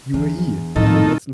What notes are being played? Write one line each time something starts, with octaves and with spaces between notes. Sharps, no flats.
E2 D4
F2 A2 D#3 G3 D#4 A4